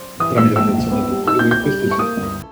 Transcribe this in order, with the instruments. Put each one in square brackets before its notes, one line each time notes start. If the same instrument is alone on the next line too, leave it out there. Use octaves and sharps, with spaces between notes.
[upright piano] E3 D#6
G#2 E6
A#1 E6
A#1
B3
G3
D#4 E6
G6
A#2
G6
G3
G2
C#6
A#3 D#6
G1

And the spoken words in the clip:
tramite la narrazione del libro. Credo che questo sia.